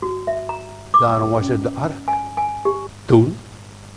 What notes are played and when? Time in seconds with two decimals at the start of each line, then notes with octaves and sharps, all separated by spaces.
0.02 F#4
0.27 E5
0.49 A#5
0.94 D6
1.41 C#4
2.08 G#5
2.37 G#5
2.65 G4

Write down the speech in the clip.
daarom was het de ark. Toen